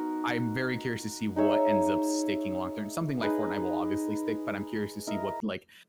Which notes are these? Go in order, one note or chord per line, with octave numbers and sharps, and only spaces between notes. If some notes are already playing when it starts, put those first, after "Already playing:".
Already playing: B3 D#4 F#4 A#4
D#4 G#4 C#5 E5
D#4 G#4 B4 D#5
E4 A#4 D#5